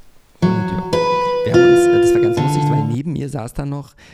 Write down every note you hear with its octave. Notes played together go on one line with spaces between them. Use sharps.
F#3
B4
F4
D3